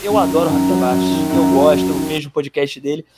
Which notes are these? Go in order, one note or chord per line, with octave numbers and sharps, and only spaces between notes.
F#2
D#3
F#2
F#3
F#2
D#3
F#2
F#3
F#2
D#3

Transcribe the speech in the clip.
Eu adoro o Rafinha Bastos, eu gosto, eu vejo o podcast dele.